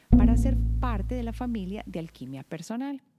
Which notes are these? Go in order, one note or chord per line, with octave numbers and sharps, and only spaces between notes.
A1 A#3 B3